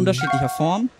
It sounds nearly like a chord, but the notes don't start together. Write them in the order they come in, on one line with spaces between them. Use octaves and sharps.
F6 F#5 G6 C#6 F5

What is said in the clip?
unterschiedlicher Form.